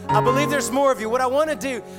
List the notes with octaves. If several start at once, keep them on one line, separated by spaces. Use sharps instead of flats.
C#3 A#5
A#3 C6